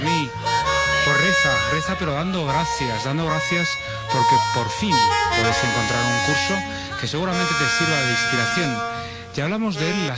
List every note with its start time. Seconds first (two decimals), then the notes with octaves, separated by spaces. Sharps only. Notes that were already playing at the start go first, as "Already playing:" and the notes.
0.06 A#4
0.46 A#4
0.66 C#5
2.48 A#4
3.28 C#5
4.09 A#4
4.91 A#4
5.11 G#4
5.31 F4
5.43 A#3
5.51 C#4
7.33 A#3
9.75 G#3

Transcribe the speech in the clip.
mí. Pues reza, reza pero dando gracias, dando gracias porque por fin puedes encontrar un curso que seguramente te sirva de inspiración. Ya hablamos de él la